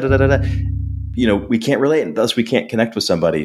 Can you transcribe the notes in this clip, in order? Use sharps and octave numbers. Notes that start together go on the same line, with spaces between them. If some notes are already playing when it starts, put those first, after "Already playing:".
C#2 G2 B3 C#4